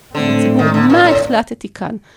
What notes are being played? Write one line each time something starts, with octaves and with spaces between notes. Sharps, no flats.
A2 D3 A3 C4
D#3
D3
A#2
A2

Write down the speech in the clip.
לציבור מה החלטתי כאן,